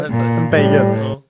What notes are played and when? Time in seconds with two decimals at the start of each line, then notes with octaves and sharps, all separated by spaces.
0.11 A#2
0.54 A2 G3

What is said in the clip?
Nej, så- en bagel. Ja.